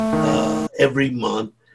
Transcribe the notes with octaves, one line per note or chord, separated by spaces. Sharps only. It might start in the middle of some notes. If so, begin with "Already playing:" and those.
Already playing: A3
D#3
D#3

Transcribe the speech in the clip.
uh, every month,